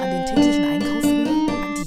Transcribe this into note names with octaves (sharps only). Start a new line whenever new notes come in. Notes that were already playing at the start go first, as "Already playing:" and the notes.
Already playing: C4
D4
D4
D4
D#4
D4